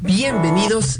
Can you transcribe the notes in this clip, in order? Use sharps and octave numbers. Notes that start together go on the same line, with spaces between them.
B4
A2 E3 B3 D4 F#4 A4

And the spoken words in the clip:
Bienvenidos.